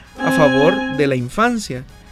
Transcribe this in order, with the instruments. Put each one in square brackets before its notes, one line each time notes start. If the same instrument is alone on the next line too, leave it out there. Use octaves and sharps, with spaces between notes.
[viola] C4 G#5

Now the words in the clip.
a favor de la infancia.